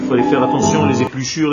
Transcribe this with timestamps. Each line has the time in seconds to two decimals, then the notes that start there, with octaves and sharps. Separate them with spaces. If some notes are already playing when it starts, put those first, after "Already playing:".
Already playing: F2 D3 G3 B3
0.18 G#5
0.39 A5
0.59 G#2 E3 A3